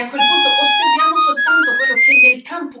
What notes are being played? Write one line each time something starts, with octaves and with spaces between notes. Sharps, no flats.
G#5
A#5
D#6
D#6
G#6
F6
G#6
A#6
C7
D#7